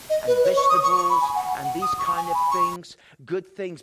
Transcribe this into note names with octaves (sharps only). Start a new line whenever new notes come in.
D#5
B4
C#5
C#6
D#6
C#6
C#6
B5
G#5
F#5
F#5
F#5
D#6
C#6
G#5
B5
C#6